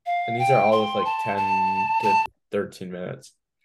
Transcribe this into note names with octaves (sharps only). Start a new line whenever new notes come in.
F5
G5
C6
A5
A5
A5